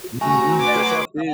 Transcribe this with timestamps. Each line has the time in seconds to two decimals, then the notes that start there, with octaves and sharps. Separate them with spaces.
0.21 A3 F#4 G#5 A#5
0.59 B4 C6 D6 G#6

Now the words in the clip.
Isso na minha Você só época, fez.